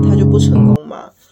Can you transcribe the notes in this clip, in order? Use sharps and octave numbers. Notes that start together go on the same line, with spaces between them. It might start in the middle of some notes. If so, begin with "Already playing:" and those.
Already playing: F#2 C#3 G#3 D#4
B2 G#3